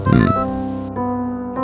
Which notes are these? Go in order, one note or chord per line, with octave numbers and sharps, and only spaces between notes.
C5
F5
F4
E5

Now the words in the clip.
うん。